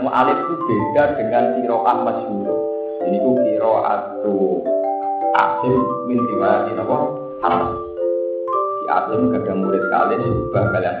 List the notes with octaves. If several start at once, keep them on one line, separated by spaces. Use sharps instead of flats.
D6
D4 F4 C5 E6
D6
C6
D4 A4 D5 A5
F5
E5
G4 B4 D5 E5
F5
G5
D4 F4 C5
E4 A4 D5
D4 F4 C5 F5
E5
D5
G4 D5
D4 G4 C5
D4 G4 D5 E5
G5
G5
E4 B4 D5 G5
A5
B5
E4 B4 D5 C6
D6
D6
F4 B4 D5
D4 G4 C5
F4 A4 D5 C6
D6
F4 A4 C5
C6
G4 D5 D6
E4 A4 D5
F4 B4 D5 E6
F6
D6
F4 A4 C5
F6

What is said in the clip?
mu'alif itu beda dengan kiroah masyhur. Ini ku kiroatu asim min riwayat apa? Di asim kadang murid kali subah kalian